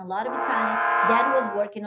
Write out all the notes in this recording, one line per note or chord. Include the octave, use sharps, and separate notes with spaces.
D2 A#2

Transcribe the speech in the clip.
a lot of Italian. Dad was working